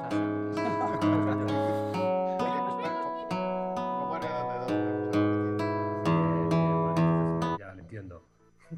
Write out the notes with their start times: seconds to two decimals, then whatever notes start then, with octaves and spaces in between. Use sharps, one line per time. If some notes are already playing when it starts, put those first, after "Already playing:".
Already playing: E3 C#4
0.11 G#2
0.57 E4
1.01 G#2
1.48 C#4
1.94 F#3
2.39 B3
2.85 E4
3.31 F#3
3.76 B3
4.22 B2
4.68 G#2
5.13 G#2
5.59 E4
6.05 E2
6.51 E3
6.97 E2
7.42 B3